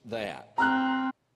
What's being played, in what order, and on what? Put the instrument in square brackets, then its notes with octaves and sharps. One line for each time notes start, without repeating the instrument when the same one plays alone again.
[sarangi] C4 [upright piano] A#5 F6 F#6